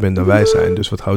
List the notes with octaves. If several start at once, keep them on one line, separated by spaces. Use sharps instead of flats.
C4
F#4
D4
A4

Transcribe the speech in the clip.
bent dan wij zijn. Dus wat we